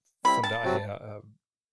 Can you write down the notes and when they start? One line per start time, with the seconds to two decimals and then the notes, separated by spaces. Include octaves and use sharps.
0.25 G3 C4 E4 B5
0.43 A5
0.64 C3 F#3 C4 F#4